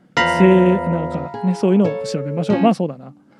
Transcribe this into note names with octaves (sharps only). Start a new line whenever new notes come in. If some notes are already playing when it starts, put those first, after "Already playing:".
E2 F3 C5 F5 A#5 B5
G#4
A4 C#5
F3 C#4